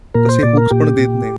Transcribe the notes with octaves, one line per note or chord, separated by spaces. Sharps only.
A#2 A#4
C5
A#2 D5
A#4
A#2 G4
A#2